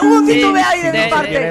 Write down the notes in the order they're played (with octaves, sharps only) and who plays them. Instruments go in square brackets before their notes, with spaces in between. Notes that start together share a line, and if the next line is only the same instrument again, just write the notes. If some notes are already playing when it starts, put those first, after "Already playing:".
[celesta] D4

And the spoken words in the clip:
Hubo un sí, titubeo ahí de sí, mi sí, parte.